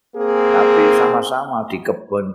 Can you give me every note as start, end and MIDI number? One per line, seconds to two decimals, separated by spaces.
0.16 1.32 58
0.16 1.32 60
0.16 1.32 68